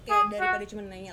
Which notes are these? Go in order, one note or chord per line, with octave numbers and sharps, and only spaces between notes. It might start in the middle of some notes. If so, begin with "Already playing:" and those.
G#4
F#4